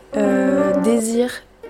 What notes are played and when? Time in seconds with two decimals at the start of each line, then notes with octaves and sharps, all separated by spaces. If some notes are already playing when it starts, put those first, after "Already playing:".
0.13 C#4
0.24 C4
0.48 C#4
0.58 D4
0.69 C#4
0.80 D4